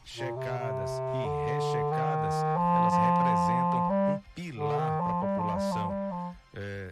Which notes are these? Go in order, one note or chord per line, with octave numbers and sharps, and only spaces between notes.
A#2
C3
C3
D3
D#3
F3
F3
G3
D3
D#3
F3
G3
F3
G3
F3
G3
F3